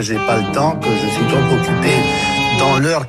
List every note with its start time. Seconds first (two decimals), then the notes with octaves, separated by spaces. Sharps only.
0.13 G3 G4
0.31 G2
0.48 D#3
0.65 G#1
0.82 A3 G#4
0.99 C#3
1.16 E3 G4
1.33 E2
1.51 F3
1.68 F2
1.85 D3 G#4
2.02 G1
2.19 C#2
2.37 C#3
2.54 F#3